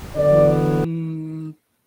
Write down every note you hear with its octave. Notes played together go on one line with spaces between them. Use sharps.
D3 F#3 B3 D5